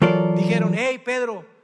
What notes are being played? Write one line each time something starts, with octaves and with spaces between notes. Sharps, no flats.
E3 F#3 F4 A4 A#4 D5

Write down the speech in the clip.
dijeron, hey Pedro,